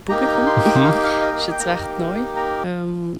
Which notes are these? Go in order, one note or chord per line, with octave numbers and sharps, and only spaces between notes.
A#3 D#4 G4 A#5
A#5
C6
G5
F5
F5
D#5
F5
G5
A#3 D#4 G4 A#5
A#5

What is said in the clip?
Publikum. Mhm. das ist jetzt recht neu, ähm,